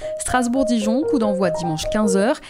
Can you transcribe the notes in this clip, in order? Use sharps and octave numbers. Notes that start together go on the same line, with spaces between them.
D#5
F5
D#5
C5
A#4
C5
D#5
A#5
G5
D#5
A#4
D#5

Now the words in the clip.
Strasbourg-Dijon, coup d'envoi dimanche 15h.